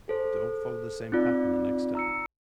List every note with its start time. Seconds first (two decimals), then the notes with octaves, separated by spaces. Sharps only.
0.08 G#4 A4 C5
1.12 C4 D#4 F4 D5
1.95 A#5 E6 C#7